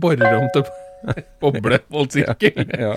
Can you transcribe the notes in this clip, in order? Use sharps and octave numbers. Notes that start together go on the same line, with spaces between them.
C#5 F#5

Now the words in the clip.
borer om til boblevoldsykkel. Ja,